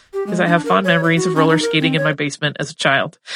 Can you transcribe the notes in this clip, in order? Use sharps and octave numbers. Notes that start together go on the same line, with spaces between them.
G4
G#3
D4
A#4
C#5
E4
F#4
C#4
D#4
A#4
C4
C#5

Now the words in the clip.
Because I have fond memories of roller skating in my basement as a child.